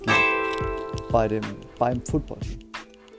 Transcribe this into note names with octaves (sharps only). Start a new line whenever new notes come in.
E4 G4 A4 C5 E5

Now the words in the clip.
gehen bei dem, beim Football-Team.